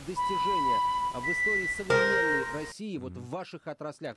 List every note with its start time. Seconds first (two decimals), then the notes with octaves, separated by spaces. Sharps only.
0.16 B5
1.24 B6
1.90 A#4 C5 A#6